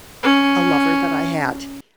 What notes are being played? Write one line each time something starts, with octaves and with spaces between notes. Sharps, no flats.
C#4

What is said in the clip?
a lover that I had